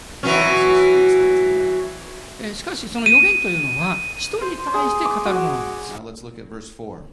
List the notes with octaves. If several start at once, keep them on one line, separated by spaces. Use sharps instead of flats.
E3 F#3 C#4
D#7
C5
G#4
D6
F#4